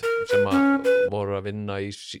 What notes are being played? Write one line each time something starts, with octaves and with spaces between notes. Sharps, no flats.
A#4
B4
C#4
B4